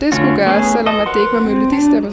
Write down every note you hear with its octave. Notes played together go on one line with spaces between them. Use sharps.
D3 A3 C#4 F4 F#4
A3 B3 C#4 G#4
A4 D#5
A#4 B4 F#5 C6
C4
D4